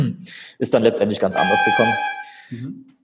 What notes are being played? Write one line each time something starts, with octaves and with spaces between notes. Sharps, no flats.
G5 G#5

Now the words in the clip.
Ist dann letztendlich ganz anders gekommen. Mhm.